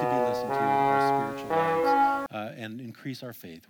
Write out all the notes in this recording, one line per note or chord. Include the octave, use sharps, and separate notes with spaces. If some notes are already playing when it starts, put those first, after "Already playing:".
Already playing: B2
C#3
E3
C#4